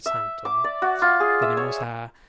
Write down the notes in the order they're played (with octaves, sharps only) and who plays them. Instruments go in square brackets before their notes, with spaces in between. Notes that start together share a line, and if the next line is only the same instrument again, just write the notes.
[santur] E5
D6
D5
F#4
F4
G#4
E5
C#5